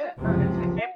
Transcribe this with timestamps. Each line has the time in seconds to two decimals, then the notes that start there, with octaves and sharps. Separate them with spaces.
0.20 F#1 C#2 C3 F3